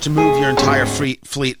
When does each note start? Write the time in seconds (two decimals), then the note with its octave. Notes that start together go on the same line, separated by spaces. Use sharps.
0.18 A3 G#4
0.57 D2 G#2 C4 G4 C#5